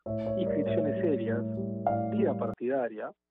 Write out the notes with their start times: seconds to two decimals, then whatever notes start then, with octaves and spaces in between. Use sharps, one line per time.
0.06 A2 C#5 E5
0.26 C#5 E5
0.36 G3
0.46 A#4 D5
0.66 A2 C#5 E5
0.96 G3
1.27 A2
1.57 G3
1.86 A2 D5 F5
2.18 G3